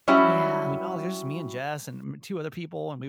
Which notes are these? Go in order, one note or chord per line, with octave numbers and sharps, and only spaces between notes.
F#3 G3 C#4 E4